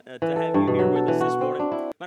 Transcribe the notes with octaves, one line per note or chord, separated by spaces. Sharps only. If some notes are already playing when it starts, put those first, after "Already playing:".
E3
A4
G2
B2
F#3
A4
E3
F#4
C4
D4
E4